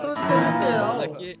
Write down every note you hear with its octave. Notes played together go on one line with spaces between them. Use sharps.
A2
F#2
E3
A#2